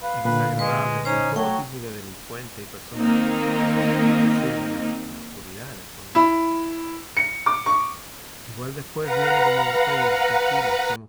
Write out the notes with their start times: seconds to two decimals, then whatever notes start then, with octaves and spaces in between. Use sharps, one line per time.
0.02 B4 F5
0.25 A#2 D3 B4
0.59 G#3 B4
1.05 C#4 D#4 C5 A#5
1.36 F#3 A3 C#5 G5
2.95 D#3 A#3 C4 D#4
6.15 E4
7.17 C#7
7.46 D6
7.66 C#6
9.02 B4 F5 F#5 A#5